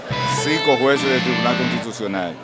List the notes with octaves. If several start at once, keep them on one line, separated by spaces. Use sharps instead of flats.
C2 B4
A4
F2 D4